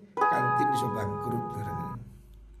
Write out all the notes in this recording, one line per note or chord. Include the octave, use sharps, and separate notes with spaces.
G#4 B4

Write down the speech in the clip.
kantin so bangkrut bareng.